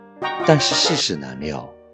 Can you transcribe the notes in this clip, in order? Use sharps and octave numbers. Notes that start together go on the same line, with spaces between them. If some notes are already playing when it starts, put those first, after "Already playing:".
F#4 D#5 G5 A#5 C#6
F4 D#5 F#5 D6
C#5 G5
D4 A#4 D5 D#5
G#4 A4 B4 F5